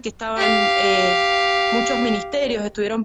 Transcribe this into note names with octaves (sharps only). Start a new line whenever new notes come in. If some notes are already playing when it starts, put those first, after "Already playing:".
G4 F5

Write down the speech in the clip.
que estaban eh, muchos ministerios estuvieron